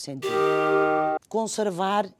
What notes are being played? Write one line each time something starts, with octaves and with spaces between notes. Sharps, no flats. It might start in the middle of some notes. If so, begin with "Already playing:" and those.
D#3 G4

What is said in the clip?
sentido? Conservar